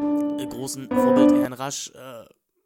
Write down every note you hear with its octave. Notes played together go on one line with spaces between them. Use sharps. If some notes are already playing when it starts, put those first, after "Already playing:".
Already playing: D4
B3
C4
D4